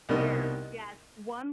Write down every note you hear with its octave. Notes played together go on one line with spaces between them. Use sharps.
C2 B2 G3 A#3 D#4